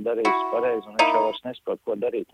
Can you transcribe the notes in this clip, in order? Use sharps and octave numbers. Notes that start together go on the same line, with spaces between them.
E4 F#4
A#3 D#4 E4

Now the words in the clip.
darīsi pareizi un viņš jau vairs nesaprot, ko darīt.